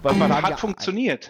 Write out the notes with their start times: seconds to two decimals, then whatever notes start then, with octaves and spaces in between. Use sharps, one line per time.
0.10 A#2 G3 A#3 C#4